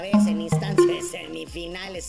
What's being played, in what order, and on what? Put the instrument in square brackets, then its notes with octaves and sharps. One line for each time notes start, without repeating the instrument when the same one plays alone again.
[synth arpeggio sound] G#3
D#3
F4